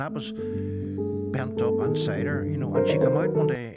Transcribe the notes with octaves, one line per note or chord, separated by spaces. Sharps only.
A3
A3
G1 A4
G2
G1
G2
A3 G#4
G2
A3
A3
G2 A4
B3
G#4
D#3 A4
F#3
G2 A4
G2
D#3
G2
F#3 A#4 C5
D#3 C#5
D#3 C5
B4
F#3 A#4
D#3 A4